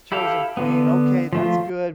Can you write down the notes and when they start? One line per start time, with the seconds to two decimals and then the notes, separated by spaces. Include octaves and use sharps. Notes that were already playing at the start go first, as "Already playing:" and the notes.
0.12 E4 G4 A4 F5
0.57 D3 B3
1.33 F3 A3 F4